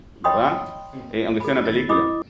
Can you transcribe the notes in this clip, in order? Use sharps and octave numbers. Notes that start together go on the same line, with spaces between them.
C#5 D#5 G5 B5 C6 D#6
G#4 B5
E4 D#5 B5 D6 D#6